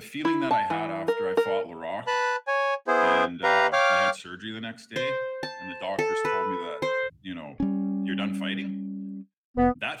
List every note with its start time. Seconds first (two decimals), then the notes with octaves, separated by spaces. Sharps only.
0.25 E4
0.51 A5
0.70 E3
1.08 A#4
1.37 A#4
2.07 B4 A5 B5 F#6
2.47 C#5 G#5
2.87 B3 E4 G#4 C5
3.44 G4 B4 F5 A#5
3.73 C#5 F5 G5 D6 F6
4.96 C5
5.43 A5
5.99 A4
6.25 B4
6.82 C5
7.60 G3 C#4
9.57 F1 B3